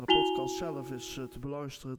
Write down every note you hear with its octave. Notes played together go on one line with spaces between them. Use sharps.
E4 F#4 G#5 F7 G7